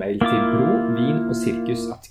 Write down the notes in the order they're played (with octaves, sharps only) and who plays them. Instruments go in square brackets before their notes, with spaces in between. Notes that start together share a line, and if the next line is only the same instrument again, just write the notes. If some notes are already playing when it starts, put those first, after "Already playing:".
[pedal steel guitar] A#3 E4 F4 D6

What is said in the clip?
mail til brovin og sirkus at